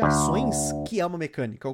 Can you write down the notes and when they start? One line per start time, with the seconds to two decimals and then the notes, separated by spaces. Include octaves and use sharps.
0.02 D2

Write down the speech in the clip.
ações que é uma mecânica.